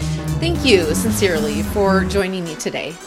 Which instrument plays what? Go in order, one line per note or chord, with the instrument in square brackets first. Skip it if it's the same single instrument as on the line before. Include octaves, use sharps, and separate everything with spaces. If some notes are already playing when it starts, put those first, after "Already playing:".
[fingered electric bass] D#3
D#3
C#2
G2
F#2
G#2
G#3
F2
F#3
D#2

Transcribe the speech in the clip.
Thank you sincerely for joining me today.